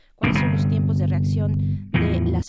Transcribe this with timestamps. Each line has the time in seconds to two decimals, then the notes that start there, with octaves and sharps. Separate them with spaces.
0.23 F1 A#1 F2 B2
0.35 G1 G2 C3
1.94 E2 A2 F3